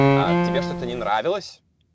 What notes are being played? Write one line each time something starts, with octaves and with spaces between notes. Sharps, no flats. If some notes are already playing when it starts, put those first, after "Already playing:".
Already playing: C#3
F3